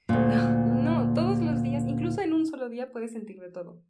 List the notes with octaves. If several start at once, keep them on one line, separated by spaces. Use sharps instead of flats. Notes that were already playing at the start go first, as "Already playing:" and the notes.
D2 A#2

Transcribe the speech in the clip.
No. No, todos los días, incluso en un solo día puedes sentir de todo.